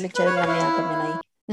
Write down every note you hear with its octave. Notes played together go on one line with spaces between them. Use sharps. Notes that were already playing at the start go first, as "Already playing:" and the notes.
B4
C#5
F5
E4